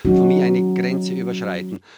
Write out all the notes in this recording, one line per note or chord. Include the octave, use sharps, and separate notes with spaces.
F#3 G#3 C#4 D#4 F#4